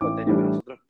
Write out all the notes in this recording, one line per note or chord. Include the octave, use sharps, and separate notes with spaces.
A1 D6
A2 E3 G3 D4